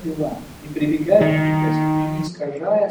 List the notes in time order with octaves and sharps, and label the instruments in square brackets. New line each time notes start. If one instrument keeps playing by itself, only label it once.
[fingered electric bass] D#3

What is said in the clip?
дела, не прибегая к хитрости и не искажая